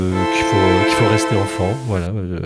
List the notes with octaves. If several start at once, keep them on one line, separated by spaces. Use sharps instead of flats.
E4 F4 A4 C5 C6 E6